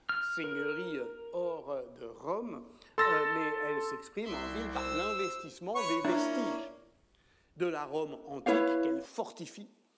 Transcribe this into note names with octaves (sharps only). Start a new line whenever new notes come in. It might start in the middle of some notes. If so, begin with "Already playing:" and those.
F6
A#4
A4 C6 E6 A6 A#6
C2 E5 C6
C5 E6
B4 C#5 C#6
A#3 C#4 D4 E4 A#4
E4 B4 C#5 F5